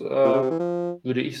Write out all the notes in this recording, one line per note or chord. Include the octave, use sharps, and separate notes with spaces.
A#2
C#3
C3
E3
F3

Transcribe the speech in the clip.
äh, würde ich